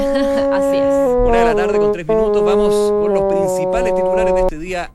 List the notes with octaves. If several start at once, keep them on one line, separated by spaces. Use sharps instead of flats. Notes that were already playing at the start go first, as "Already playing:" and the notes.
Already playing: C#4
B3
A#3
G#3
G#3
A3
G#3
G3
F#3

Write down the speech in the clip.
Así es. Una de la tarde con tres minutos, vamos con los principales titulares de este día